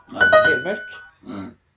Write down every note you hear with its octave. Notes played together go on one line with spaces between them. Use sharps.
F#6
D#5
F#6